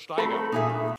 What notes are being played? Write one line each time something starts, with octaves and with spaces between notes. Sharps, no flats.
A3 C4 A4 A#5 B5
A#2 D#4 G#4 E5
G2